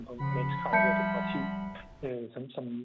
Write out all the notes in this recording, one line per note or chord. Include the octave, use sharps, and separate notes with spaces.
C#3 F3 F#5 B5
G3 E5 A5 G6 C#7